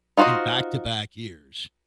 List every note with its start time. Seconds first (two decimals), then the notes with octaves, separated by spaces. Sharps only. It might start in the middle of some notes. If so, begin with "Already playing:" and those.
0.17 D#4 F4 F#4 C5 D#5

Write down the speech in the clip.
in back to back years